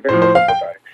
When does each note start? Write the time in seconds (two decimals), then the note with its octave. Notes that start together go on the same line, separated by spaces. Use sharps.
0.09 A2 F3 C5
0.22 C5
0.35 F5
0.48 G5